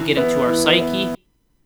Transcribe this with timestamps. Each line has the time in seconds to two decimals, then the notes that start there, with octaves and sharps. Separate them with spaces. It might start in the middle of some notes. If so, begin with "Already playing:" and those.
Already playing: E3
0.17 B3 E4 B4
0.47 E3
0.78 B3 E4 B4